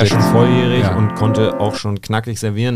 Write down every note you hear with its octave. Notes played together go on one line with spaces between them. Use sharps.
C3 F3 A3 D4
C4
C#4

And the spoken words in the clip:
16? schon volljährig Ja. und konnte auch schon knackig servieren.